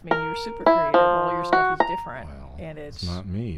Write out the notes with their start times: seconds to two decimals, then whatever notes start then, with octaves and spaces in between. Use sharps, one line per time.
0.11 A#4
0.66 E4
0.94 F3
1.53 F#4
1.80 A#5